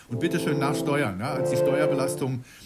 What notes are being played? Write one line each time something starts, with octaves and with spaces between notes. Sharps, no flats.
D2 C3 E3 A4
D2 D3 F3 C5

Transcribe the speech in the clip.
Und bitte schön nach Steuern. Ja? Also die Steuerbelastung